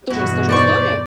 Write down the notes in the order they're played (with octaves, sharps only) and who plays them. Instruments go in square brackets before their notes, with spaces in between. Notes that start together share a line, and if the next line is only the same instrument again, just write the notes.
[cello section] E2 G2 B2 [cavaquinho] E4 [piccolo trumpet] F#4
[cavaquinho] D#4 C5 C#6 [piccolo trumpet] D5